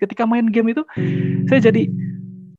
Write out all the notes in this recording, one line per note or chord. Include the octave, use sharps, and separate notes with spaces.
A#2 C#3 E3 F#3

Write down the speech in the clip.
Ketika main game itu saya jadi